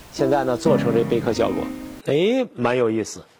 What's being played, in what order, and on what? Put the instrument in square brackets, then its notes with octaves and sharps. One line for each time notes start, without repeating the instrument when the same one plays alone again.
[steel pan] E4
[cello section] C#3 E3 G3 [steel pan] G#3 B3 D5
[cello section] D#2 C4 D#4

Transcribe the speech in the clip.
现在呢，做成这碑刻效果，哎，蛮有意思。